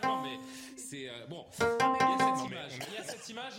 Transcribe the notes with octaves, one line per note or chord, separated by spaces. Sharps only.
C4
A#3
C4
C4
C4